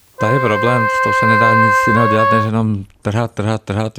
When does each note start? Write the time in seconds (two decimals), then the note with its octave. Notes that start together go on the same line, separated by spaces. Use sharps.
0.20 C5
1.96 C#5
2.18 C#5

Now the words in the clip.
ta je problém, s tou se nedá nic jiného dělat, než jenom trhat, trhat, trhat